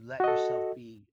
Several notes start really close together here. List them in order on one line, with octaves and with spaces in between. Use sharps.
F#4 D#5 A4